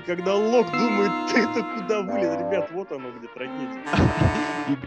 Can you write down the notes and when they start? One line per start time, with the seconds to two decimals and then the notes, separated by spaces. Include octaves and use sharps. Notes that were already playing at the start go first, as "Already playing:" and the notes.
0.19 F4
0.73 B3 D#4 E6 C7
2.08 G2 C4
3.42 C4
3.86 D3 D#4 E4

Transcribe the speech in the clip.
когда Лок думает, ты-то куда вылез, ребят, вот оно где трагедия. И,